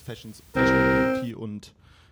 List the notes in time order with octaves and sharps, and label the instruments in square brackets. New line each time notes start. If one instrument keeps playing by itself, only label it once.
[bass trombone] C2 [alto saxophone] C4 [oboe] A#4